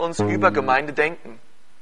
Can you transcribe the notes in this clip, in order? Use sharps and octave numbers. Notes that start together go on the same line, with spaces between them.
G#2